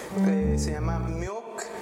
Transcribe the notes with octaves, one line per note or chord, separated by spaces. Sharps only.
G3
D2
B1